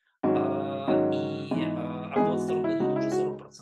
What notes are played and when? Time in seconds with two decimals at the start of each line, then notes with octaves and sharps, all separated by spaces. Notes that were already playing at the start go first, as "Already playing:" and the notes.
0.23 G#2 D#3 F#3 C#4 F#4
0.88 G#2 D#3 F#3 C#4 F#4
1.51 G#2 E3 G#3 B3 D#4
2.16 G#2 E3 G#3 B3 D#4 G#4
2.32 F#4
2.48 F#4
2.64 E4
2.80 C#2 C#3 G#3 D#4 F#4
2.96 E4
3.12 F#4